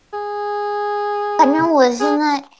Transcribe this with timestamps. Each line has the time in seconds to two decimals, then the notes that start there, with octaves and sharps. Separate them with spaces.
0.13 G#4
2.00 G#4